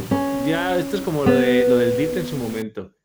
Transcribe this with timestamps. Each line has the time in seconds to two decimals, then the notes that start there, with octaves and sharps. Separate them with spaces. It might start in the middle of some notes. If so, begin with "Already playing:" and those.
0.11 C#4
1.26 B3